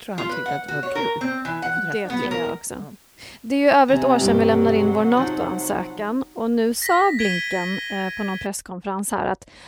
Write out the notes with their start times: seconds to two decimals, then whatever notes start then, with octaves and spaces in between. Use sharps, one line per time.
0.18 F4
0.29 B4
0.46 F#5
0.68 F#4
0.83 C#5
0.95 A#4
1.21 C4
1.45 E3
1.62 F#5
2.10 B3
2.31 A#4
3.88 C3 G#4 A#5
4.21 G2 B2 F#3 G4 F#5
5.17 F3 D#4
6.82 A#6 B6
7.19 G#6 B6 D7 D#7 G7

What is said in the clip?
tror han tyckte att det var kul att få träffa det Blinken. Tror jag också. Mm. Det är ju över ett år sedan vi lämnade in vår NATO-ansökan och nu sa Blinken eh, på någon presskonferens här att